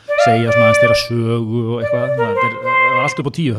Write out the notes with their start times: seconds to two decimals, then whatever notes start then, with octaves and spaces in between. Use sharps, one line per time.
0.08 D5
0.19 F5
0.46 D5
1.82 D5
1.99 D5
2.17 A#4
2.35 C5
2.63 C5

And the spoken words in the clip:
segja svona aðeins þeirra sögu og eitthvað, þetta er, það var allt upp á tíu